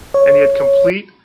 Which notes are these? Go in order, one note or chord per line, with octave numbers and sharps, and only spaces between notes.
C#5